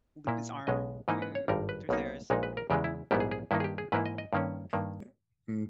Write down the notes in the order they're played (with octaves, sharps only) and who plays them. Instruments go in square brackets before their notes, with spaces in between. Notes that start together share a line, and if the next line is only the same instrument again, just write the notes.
[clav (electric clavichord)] A#2 A#3 E4
B1 B2 G#3 D#5
G#2 E3 A#3 D#4 D#5
B4
C#5
G#1 G2 G3 A#4
B4
B1 B2 A#3 D#4
A#1 A#2 G#3 D#4
B4
A#4
E2 C#3 E3 G#3 G4
E4
A#1 G#2 G3 B3 E4 G4
G#4
G#4
G2 D#3 A#3 D#4 E4
G#4
G4
G#4
G#2 E3 A#3 E4 B4
D#5
D#5
G2 D#3 A#3 C#4
G2 D#3 A#3